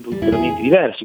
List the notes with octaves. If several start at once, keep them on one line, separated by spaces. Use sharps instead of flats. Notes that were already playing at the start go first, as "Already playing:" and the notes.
G3
E4
G#4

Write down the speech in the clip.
posizionamenti diversi,